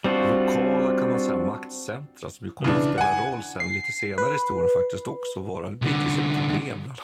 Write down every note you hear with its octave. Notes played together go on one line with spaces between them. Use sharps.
G3 C4 D4 F4 F#4
C#3 E3 D4
F#5 G#5
C7
B4
C2 D3